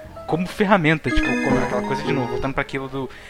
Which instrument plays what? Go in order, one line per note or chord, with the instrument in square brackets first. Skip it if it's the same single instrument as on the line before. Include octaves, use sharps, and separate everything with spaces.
[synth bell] D#4 G#6 C7
[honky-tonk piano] B3 A6 D#7
D2 C3 B4
G#3
[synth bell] A#5
[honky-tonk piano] B2 G#4